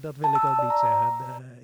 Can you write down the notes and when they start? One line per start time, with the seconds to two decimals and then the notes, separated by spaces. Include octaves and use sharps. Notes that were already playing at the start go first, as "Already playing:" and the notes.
0.24 A5
0.35 E6
0.47 E6
0.59 D5
0.70 A#5